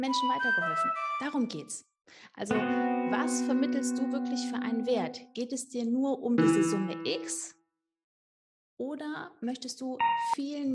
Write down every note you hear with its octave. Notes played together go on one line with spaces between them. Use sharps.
B5
G6
E5
D6
B3 C4 F#4
E3
A#5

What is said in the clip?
Menschen weitergeholfen. Darum geht's. Also, was vermittelst du wirklich für einen Wert? Geht es dir nur um diese Summe X oder möchtest du vielen